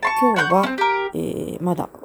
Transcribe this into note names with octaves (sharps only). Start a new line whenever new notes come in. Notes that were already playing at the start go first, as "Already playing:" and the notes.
A5 C6 C#6
C#5 F#5 C6 G6
C#6
C4 C#4
G4 A#4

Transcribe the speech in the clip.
今日は、えー、まだ、